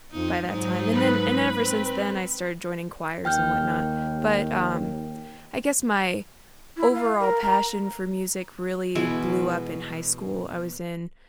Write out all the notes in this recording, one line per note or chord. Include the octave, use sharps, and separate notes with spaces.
F2 D#4
G#2 F#3 D#4
B4
C4
D#2 G5 F6 G6
E4
F5
A#4
A#5
B2 E3 G#3 E5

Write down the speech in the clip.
by that time. And then and ever since then I started joining choirs and whatnot. But um I guess my overall passion for music really blew up in high school. I was in